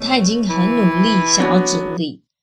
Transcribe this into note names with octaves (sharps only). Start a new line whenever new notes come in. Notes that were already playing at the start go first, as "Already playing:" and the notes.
Already playing: B2 A3 C#4
E3
F#3 B3 D4 F#4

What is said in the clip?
他已经很努力想要整理，